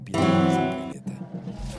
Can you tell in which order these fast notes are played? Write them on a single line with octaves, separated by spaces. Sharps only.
E3 C4 F#3